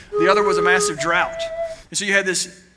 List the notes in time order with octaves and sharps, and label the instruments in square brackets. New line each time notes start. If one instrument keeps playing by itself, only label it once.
[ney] G#4
E5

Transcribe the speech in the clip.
The other was a massive drought. And so you had this